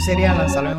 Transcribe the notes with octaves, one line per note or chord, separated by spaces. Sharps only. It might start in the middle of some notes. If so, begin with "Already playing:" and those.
Already playing: E2 A#5
F#3
G#5
C#4 A5
C#4